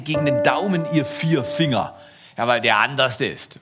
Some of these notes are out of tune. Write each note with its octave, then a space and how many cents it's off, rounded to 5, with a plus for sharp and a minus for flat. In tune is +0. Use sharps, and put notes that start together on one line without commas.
D4 -5